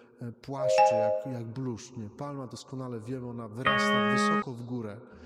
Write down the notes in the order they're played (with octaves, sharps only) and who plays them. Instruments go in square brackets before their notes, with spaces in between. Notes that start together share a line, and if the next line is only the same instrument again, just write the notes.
[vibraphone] C5 D#5
[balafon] G#5
[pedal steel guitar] G#3 C#5 D#5